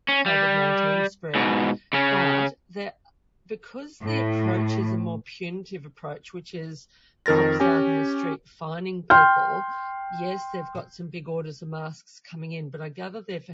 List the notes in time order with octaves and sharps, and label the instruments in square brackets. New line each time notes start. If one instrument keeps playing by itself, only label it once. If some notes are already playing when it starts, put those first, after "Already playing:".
[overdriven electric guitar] C#4
G3
G#2 B2
C#3 C#4
[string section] A2
[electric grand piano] F2 D#3 A#4 A6 A#6
C#4 G4 G#5
[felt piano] G5 C6 F6 G6